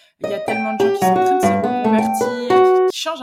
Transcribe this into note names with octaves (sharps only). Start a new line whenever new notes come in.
D#5
G5
G4
F#3
F#4
G2
B3
A3
G5
B4
F#4